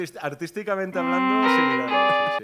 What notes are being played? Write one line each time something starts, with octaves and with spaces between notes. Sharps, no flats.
C4
A#4 B4
G#4 D5